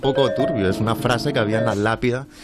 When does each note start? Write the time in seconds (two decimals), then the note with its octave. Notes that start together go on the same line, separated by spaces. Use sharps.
0.03 C5
0.15 C#5
0.28 D#5
0.39 C#3 E5
0.69 E3 A3 D#4
0.98 C#3
1.28 E3 A3 D#4
1.52 C#5
1.58 C#3 D#5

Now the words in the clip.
poco turbio. Es una frase que había en la lápida